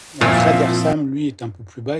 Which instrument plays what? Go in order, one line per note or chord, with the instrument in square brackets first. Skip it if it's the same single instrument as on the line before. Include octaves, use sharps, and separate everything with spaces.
[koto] A#2 [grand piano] F3 C4 E4